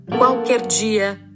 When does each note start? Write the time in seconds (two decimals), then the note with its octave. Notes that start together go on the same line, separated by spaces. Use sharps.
0.12 A#3 B3 F#4 A4 A#4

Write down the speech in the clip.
Qualquer dia,